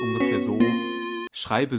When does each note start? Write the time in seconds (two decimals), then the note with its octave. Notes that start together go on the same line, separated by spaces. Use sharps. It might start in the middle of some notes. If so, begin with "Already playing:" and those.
Already playing: F#4
0.20 B3 C#4
0.60 A#3 C4 F4